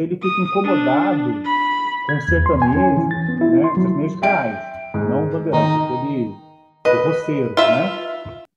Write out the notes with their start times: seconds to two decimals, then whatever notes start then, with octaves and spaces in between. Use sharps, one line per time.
0.22 D#6
0.64 D4
1.44 B5
2.09 G#6
2.28 E2
2.46 C6
2.62 G#5
2.76 C#4
2.97 E3
3.11 A6
3.29 B3
3.41 E4
3.64 C6
3.77 F#3
4.22 E5 G5 D7
4.94 G#2
5.53 D#3 D#4
6.85 B4 D#5
7.57 F4 E5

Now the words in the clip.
ele fica incomodado com sertanejos, né, sertanejos reais, não o bandeirante, aquele o roceiro, né?